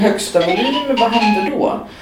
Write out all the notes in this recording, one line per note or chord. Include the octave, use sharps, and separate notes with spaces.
E5
F#5
G#5
A#5
B5
A#5
A#5
G#5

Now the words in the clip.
högsta volym. Vad händer då?